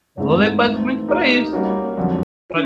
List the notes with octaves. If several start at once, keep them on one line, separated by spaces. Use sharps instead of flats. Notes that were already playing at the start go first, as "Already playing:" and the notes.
G#2 E3 A3 C4 E4
E3 A3 C4 D#4
A#3 D#4 G4 A#4 D#5
G3 A#3 C#4 F#4
F2 D3 F#3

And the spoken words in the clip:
A Loli é basicamente pra isso. Pra Uhum.